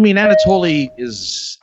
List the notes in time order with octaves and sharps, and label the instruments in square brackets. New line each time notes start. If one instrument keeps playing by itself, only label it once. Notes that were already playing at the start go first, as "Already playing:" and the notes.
[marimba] D#5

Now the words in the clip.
mean, Anatoly is